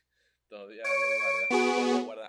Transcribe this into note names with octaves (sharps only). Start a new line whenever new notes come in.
C#5 C#7 D7
B3 F#4 G#4